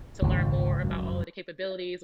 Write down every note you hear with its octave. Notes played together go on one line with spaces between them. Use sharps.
G#1 C#2
F#2